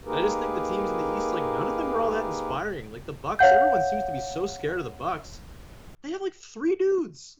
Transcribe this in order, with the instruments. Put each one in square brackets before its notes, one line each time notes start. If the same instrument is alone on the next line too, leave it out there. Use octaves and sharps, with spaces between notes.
[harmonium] A#3 D#4 G4 G#4 A#4 B4
[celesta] C#5 F5 F#5 G6